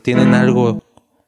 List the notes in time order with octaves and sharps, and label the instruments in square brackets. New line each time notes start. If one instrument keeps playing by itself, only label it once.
[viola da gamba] E3 G#3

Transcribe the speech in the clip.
tienen algo